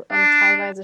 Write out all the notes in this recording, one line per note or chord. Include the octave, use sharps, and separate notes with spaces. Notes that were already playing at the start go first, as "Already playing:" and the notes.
D4